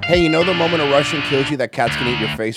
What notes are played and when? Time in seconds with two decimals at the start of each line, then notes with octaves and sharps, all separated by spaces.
0.03 F5
0.42 D4 F4
1.87 D2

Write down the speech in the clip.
Hey, you know the moment a Russian kills you, that cat's gonna eat your face